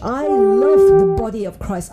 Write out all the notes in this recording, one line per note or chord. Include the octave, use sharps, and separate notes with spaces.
G4